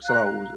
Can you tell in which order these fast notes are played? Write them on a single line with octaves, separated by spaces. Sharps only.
F5 F#6 A#5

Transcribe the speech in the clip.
Sei lá,